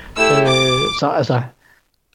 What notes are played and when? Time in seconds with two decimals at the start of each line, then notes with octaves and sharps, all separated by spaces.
0.16 A3 E4 G4 E6
0.47 D6